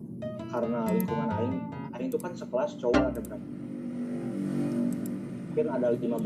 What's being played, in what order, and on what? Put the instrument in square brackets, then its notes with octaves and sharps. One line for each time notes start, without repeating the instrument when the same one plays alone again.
[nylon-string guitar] D#5
E4
C#3
F#3
D3
G#2
D4
C#3
[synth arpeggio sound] C2 C4 D4 E5 C6 F6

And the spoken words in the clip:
karena lingkungan aing aing itu kan sekelas cowok ada berapa mungkin ada 15